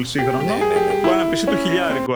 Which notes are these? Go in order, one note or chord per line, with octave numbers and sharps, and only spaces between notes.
G4
G4
G#4
G4
G4
E4
C#4
C4